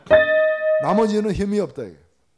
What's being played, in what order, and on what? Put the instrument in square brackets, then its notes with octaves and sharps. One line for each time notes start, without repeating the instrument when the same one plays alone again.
[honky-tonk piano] D#5 A6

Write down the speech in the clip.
나머지는 혐의 없다 이게.